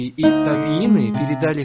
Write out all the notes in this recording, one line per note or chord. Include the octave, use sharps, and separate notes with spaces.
D2 D#4
D3
G#3
C3